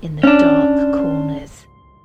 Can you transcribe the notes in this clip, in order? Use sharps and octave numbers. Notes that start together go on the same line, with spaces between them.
C#4 D4